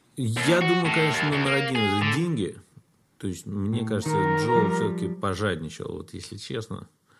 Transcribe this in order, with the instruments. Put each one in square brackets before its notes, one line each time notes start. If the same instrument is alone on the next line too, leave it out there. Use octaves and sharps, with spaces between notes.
[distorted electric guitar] D#2
F#4
A2
D#2
D2
A#3
G#4
D3
[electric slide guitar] A2
[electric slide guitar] D#3 [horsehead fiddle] A#4 A#5
[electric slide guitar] F3 G3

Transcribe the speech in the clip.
Я думаю, конечно, номер один это деньги. То есть, мне кажется, Джо все-таки пожадничал, вот если честно.